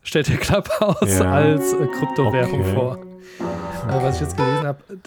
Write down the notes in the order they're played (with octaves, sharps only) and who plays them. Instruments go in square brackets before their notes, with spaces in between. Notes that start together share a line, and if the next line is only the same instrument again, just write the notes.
[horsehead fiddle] C#4
F#4
C4 A#5
F#3
[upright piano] E2 G2 F3
[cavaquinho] F#4 [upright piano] G4
[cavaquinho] A4 B4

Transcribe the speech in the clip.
Stellt dir Clubhouse Ja. als äh, Kryptowährung Okay. vor. Äh, was ich Okay. jetzt gelesen habe,